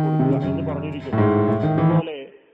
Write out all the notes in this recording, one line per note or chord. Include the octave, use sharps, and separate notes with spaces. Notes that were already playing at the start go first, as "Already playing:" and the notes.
Already playing: D#3
C3
C#3
F#2
A2
G#2
A2
D#3
E3